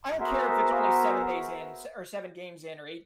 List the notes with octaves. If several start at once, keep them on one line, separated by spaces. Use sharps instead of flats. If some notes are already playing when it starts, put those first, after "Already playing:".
B3 F#4 G#4 A#4 C5 E5